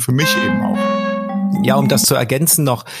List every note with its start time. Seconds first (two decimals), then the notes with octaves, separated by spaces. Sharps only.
0.21 G#3 C5
0.35 B3
0.48 G#3
0.62 F#3
0.75 F#3 C#5
1.29 G3
1.55 G#3
1.82 A3